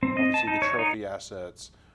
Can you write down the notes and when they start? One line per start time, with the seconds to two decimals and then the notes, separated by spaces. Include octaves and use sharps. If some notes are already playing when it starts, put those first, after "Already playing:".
0.03 C4
0.17 D#5
0.34 A5
0.47 D#4
0.62 C#5
0.79 D#4